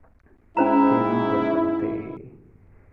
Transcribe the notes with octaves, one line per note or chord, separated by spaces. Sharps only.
G#2 C#4 E4 C5 A#5